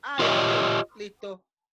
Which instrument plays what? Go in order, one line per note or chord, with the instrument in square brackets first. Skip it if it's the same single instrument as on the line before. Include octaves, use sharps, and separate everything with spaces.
[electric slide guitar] F4 G4 C#5 D#5